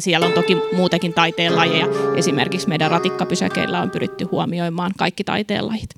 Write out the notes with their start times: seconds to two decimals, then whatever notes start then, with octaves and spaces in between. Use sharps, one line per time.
0.22 A4
1.48 C#3 F3 G3 A3 G#4
1.95 C#2 D5
2.81 D#4 F#4 G#4
3.50 G4 G5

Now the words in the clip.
siellä on toki muutakin taiteenlajeja. Esimerkiksi meidän ratikkapysäkeillä on pyritty huomioimaan kaikki taiteenlajit.